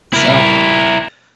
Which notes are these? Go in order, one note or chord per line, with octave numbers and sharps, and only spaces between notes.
E4 A#4